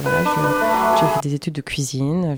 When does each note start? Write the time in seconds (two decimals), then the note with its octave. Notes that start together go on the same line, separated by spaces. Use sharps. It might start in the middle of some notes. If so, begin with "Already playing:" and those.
0.06 B4
0.25 D4
0.44 B4
0.61 A3
0.74 F#3
0.93 G#4
1.05 G#4